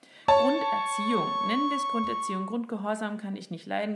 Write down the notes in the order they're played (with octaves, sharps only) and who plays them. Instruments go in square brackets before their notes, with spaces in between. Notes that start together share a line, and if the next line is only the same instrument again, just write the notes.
[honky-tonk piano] C#5 A5 [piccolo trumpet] C#6